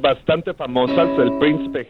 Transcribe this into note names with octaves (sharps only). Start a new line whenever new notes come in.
C#4 E4 G4 C#5 D#5